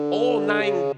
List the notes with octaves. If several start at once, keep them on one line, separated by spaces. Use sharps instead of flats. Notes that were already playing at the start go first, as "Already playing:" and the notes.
Already playing: D3
C#3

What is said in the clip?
all nine